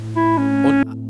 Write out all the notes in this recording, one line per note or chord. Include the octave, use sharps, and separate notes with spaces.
E4
C#4